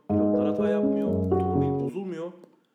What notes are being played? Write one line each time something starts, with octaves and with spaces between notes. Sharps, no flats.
G#2
B4
G#3
C#4
F#2
F#4
C#3